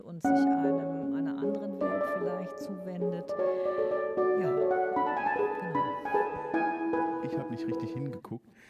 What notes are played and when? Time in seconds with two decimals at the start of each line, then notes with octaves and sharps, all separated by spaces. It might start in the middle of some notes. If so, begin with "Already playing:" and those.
0.25 C#4 F#5
0.64 G#4 C#5
1.03 C#4
1.42 G#4 C#5
1.81 D4 D5
1.91 E5
2.01 D5
2.21 G#4 C#5
2.61 D4
3.00 G#4 C#5
3.29 D5
3.39 F#4 C#5
3.66 D5
3.78 A4 C#5
3.91 D5
4.17 F#4 D5
4.44 E5
4.57 A4 C#5
4.71 F#5
4.96 D4 B5
5.07 A5
5.17 G#5
5.26 A5
5.36 G#4 B4
5.75 D4 B5
6.05 G#5
6.14 G#4 B4 A5
6.54 E4 G#5
6.93 B4 G#5
7.33 E4
7.72 B4